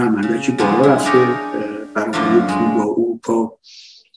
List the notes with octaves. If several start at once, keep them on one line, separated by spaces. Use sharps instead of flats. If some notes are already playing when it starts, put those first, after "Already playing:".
C#3
D3 F3 G3 G#3 B3
E4
D4 D#4 G4 G#4 A#4 C#5
F#2 D3 F3 A3 D4 F4
G#3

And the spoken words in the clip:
هم اندکی بالا رفته برابری پول با اروپا